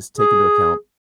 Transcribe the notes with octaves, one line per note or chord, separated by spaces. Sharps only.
G#4